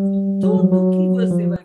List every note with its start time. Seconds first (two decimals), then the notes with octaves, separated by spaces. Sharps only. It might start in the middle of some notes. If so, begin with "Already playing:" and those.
Already playing: G3
0.43 F#3
0.57 F3
0.72 F#3
1.31 F3